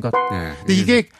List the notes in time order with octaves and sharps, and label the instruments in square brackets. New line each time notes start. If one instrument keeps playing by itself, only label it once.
[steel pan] B4 F#5 C6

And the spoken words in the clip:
것. 예. 근데 이게